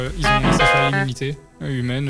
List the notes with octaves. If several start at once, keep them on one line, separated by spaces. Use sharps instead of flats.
G#3 G4 G#4
F#2 A#2 D3 E3 F#3
B4 C5 D#5 F5 G#5
G3